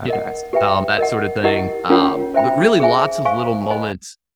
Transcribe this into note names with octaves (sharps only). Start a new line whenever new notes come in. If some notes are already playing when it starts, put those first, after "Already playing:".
A#4 D#5 F#5
G4 B4 E5 G5
A#4 D#5 F#5
E4 G4 A#4 D#5 F#5
C#4 F4 A#4 C#5 F#5
C5 E5 G5 B5
G#4 C5 E5 G#5
C5 F5 G#5 C#6
C5 D#5 G#5 B5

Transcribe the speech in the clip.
um, that sort of thing. Um, but really, lots of little moments.